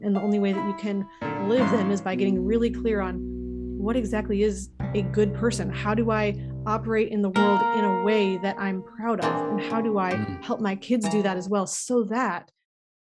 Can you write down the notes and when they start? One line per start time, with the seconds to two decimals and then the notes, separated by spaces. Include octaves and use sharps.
0.15 F5
0.53 E4 B5
1.21 A#2 D3
1.57 G#2 E3 C#4 F5 C6
2.13 B2
2.36 B1
2.65 B2
4.79 C2 G3
7.36 A#3 A#4
9.22 E3 A#3 C4 D4 G#4
9.70 C#3
10.11 G4
11.03 E3 A#5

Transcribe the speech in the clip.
And the only way that you can live them is by getting really clear on what exactly is a good person? How do I operate in the world in a way that I'm proud of? And how do I mm. help my kids do that as well so that